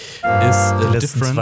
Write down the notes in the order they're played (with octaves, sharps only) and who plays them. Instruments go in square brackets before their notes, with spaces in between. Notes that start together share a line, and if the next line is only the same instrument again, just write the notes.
[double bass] G2 [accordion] F3 A#3 [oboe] F5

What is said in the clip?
ist äh, Die letzten different.